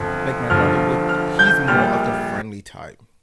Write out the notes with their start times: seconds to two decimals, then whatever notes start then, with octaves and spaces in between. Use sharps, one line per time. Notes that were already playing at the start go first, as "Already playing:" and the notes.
Already playing: G1 F2 F3
0.50 G1 G2 F3 F6
1.09 F6
1.39 G6
1.68 A#1 A#2 G3 F6